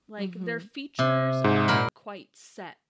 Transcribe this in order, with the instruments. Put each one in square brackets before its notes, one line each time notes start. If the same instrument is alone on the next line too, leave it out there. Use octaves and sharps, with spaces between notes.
[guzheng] C3
[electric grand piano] G#2
[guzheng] A#2 A#4 B5